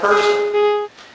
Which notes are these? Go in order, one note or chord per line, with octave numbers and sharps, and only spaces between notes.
G#4
G#4